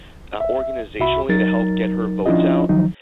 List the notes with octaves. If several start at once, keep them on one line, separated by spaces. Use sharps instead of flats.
E5
C2 F#4 E5 B5
F#3 D#4 A#4 A6
F3 C#4 D4 E4 F4 D#5
D#3 F3 F#3 D#4